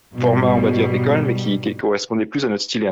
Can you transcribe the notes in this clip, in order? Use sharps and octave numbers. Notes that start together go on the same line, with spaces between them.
G#2 B2 G3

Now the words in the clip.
format, on va dire, d'école, mais qui, qui, correspondait plus à notre style et à